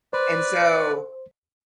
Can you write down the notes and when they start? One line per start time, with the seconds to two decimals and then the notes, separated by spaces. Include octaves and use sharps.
0.13 B4 C5 D5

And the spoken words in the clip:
And so